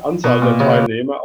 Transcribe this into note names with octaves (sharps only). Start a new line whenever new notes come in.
B2
A#2
C#3